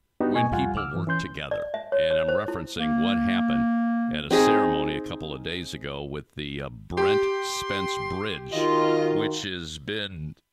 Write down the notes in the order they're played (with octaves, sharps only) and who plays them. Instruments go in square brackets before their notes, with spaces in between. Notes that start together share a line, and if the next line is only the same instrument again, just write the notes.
[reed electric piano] B3 D4 D#4 F#4 G4
B2 A#3 D#5 G#5 C#6
C2 F2 G3 F4 F#5 G#5
C#2 D6 E6 F6
G2 E3
E3 C#4 C6 G6
[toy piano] D5
E5
C#5
C#5
C5
E4
[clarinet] A#3
[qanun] C4 D#4 G#4
[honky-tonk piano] G4 [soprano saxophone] C6
[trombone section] D#3 F#4 [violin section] F4 [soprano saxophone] D#5